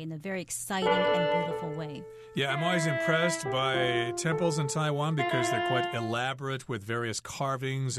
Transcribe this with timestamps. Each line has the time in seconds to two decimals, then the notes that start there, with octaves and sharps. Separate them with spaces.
0.82 A4
0.86 D4 B4
1.08 A4
1.29 B4
1.51 A4
2.49 F4
2.59 E4
3.45 G4
3.74 F4
4.32 A4
5.19 F4
5.30 E4
5.41 F4